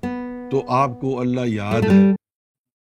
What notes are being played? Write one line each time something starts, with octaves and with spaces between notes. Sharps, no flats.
B3
A3
A3
G3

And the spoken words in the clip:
تو آپ کو اللہ یاد ہے۔